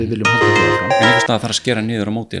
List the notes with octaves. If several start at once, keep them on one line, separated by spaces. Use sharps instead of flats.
A#4 D#5
G#2 F4 G#4
C5
C#5 G5
E4 A#4